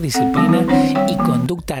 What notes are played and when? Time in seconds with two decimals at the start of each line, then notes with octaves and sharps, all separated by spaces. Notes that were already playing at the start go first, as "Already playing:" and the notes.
0.14 C4 A4 F#5
0.35 E3 F3 G3 B3
0.49 E4 B4
0.68 D#3 C4 D4 C5 C#5 F#5
0.95 G3 C#5 G5
1.19 E3 A#3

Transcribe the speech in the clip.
disciplina y conducta